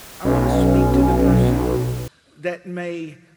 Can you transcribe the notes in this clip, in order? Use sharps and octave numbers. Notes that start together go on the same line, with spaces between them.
B1 C#4